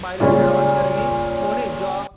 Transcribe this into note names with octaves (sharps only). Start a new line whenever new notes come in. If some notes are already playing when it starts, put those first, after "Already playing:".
A#2 C#3 G3 G#3 C#4 F4